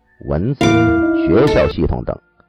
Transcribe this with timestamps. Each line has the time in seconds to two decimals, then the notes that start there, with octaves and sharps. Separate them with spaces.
0.61 E2 A2 A#3 E4 F5 D6
1.02 D#4
1.47 A4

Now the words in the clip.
文字、学校系统等。